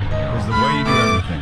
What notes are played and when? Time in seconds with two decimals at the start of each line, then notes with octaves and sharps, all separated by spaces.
0.11 C#2 D#5
0.51 A3 B5 F6
0.85 A2 B3 D6 A6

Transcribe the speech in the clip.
is the way you do everything.